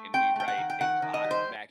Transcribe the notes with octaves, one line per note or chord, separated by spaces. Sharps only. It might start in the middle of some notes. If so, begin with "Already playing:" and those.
Already playing: A3
C4 G5
A3 G5
F#5
D#3
G5
D#3 F#5
D#3
D#5
G3
C5